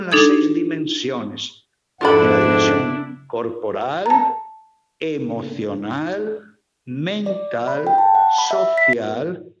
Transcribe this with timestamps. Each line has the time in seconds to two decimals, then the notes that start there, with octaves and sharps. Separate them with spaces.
0.12 D4 D#4 A4 D#6 G#6
2.01 F2 G#2 D4 E4 F4 A4 F#5 B5
4.06 A5 A#5
7.26 D5
7.68 B5
7.87 G5
7.98 A5
8.15 F#5
8.38 B5
8.51 E5
8.78 B6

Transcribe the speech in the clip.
en las seis dimensiones, en la dimensión corporal, emocional, mental, social,